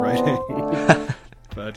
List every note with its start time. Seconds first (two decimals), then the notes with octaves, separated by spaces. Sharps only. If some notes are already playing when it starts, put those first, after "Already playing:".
Already playing: F2 C3 E3 B3 D4
0.14 C5
0.49 F2 D3 A3 D4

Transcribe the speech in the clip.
writing. but